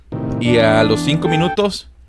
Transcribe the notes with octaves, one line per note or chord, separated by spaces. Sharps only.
A2 C3 D#3
E2 D4
A4 G5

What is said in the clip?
Y a los cinco minutos